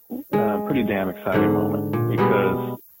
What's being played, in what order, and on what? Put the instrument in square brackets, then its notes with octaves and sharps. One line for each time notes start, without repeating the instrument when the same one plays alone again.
[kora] G#3
G#2 D3 F#5
A#2
B2 G3 G#3 B3